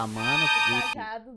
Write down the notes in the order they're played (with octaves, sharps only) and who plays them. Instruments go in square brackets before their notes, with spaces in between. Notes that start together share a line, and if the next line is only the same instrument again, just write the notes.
[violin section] A5 A#5 D6 D#6 G6